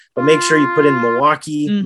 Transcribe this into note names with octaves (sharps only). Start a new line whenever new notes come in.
F4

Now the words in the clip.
But make sure you put in Milwaukee mm-hmm.